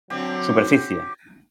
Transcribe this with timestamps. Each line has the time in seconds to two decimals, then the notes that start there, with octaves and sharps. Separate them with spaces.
0.10 D3 F#3 C4 G4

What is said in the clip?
superficie.